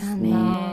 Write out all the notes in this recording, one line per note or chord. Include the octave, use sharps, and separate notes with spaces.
A2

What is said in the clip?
ね。